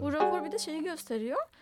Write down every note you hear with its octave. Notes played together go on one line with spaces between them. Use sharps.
G3 F#4 G#4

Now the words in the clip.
Bu rapor bir de şeyi gösteriyor.